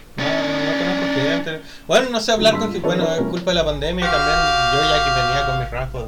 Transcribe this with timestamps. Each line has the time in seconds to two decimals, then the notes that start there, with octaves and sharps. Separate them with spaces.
0.19 C#4 D4
2.37 D3 F#3
2.52 G2 G#4 C6 E6 B6
2.68 F4
2.84 E3 D4 E4 A4 B4 C#5
2.99 D4 E4 A#4 C#5
3.18 E3 G3 A3 C#4 A#4
4.03 F#4 G4 F5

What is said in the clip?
No, no, no conozco gente. Bueno, no sé hablar con gente. Bueno, es culpa de la pandemia y también yo ya que venía con mis rasgos